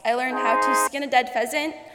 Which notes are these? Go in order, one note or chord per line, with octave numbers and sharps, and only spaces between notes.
D#4 G#4 C5